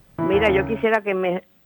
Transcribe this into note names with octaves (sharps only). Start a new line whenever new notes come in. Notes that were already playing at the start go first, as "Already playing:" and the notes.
E3 E4
D#2
C#3